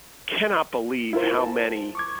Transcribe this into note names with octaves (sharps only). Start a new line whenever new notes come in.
E4 F4 A#4 C5
A5
C#6 D6 G#6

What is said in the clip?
cannot believe how many